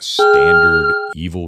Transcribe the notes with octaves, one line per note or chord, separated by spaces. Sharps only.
G#4 G5 F6